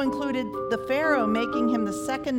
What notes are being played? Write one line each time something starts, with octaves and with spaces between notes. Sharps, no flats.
D4 G#4 C5 B5
G4 C5 D6
D4 G4 C5 D6
D6
F6
D#4 G#4 D5 D#6